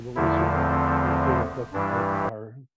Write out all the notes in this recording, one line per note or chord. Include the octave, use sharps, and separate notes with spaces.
E2 D3 F3 A3 E4
C4
G2 E3 G3 D4